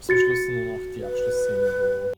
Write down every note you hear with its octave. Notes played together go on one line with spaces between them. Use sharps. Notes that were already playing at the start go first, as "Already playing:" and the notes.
F#4 A6 C#7
B4